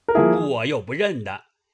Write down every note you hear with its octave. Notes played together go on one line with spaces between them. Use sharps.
A#4
F3 A#3 E4 G#4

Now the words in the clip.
我又不认得，